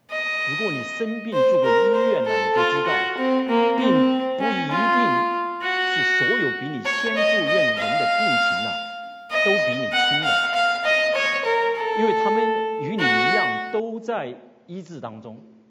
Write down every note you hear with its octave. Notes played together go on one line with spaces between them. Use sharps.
D#5
C5
A#4
C5
A4
F4
F#4
C4
A#3
C4
C#4
F4
F#4
C#5
D#5
D#5
F5
D#5
F#5
F5
F5
D#5
C#5
A#4
A4
F#4